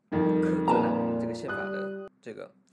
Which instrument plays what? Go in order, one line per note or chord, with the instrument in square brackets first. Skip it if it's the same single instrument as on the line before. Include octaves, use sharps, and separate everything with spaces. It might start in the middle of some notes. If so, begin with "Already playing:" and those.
[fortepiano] F2 D#3 G3
[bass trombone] A#2 [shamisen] B4 A5 A#5
[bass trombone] G3 [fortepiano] D#6 F#6